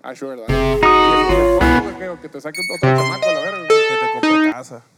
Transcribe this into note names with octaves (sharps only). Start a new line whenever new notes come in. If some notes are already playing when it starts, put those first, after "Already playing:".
F#1 C3 G#4
D#4 F#4 D#6
G#1 F4 C#5
C#2 B2 B3 E4 G#4
C#7
C3
C6
D#5
A4
D#4